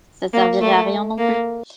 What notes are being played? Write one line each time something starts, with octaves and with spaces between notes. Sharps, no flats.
A#3
A3
A#3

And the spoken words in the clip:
ça servirait à rien non plus.